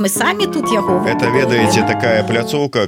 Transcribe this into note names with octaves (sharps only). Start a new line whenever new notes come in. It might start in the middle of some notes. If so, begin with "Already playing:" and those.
Already playing: C#6
G#3
F3 D6
F3 C#6
B5
C#6
D2 B5
D3 A5
B5
A3 A5
G#2 G#5
A5
G#5
G#2 F5
F#3
A3